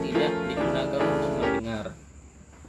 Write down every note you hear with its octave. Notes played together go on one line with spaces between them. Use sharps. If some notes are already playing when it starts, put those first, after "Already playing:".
Already playing: F3 A3 C#4 A#4
F3 A3 C#4 F4 A#4
C#3 E3 A3 D4
C#3 E3 A3 D4
C#4 G4 A#4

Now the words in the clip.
tidak digunakan untuk mendengar